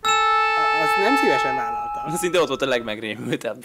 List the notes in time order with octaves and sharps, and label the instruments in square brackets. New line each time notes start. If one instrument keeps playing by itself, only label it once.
[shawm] A4 [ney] G#5 [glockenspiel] E6 E7